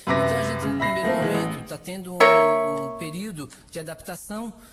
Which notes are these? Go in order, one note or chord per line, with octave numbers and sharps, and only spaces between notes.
F#2 C3 B4 E5 D6 A#6
C#3
E5 B5 A#6 C7
F3 A3 A#3 C4
B2 E3 G#3
A1
A#3 A#4 C#5 E5